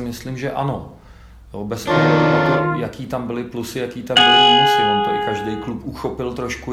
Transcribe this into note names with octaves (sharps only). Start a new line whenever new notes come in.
F2 D#3 D4 D#4 F4 C#5 D5
G#4 F#5